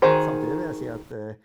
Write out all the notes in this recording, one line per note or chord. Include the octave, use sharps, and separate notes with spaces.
D#3 D#4 F#4 G#4 C5